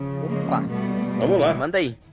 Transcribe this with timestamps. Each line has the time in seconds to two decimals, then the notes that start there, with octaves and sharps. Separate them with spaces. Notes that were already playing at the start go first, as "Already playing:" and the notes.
Already playing: C#3 F3
0.27 G#3 A#3
0.68 B2 G3 A3 B3
1.09 G#3 A#3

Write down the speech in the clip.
Opa, Vamos lá. manda aí.